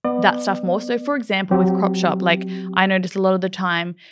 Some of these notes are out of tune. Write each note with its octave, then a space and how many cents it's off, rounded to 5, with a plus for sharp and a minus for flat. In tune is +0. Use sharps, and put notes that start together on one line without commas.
B3 +0 D5 +45
F#3 +0 C4 +0 G4 -25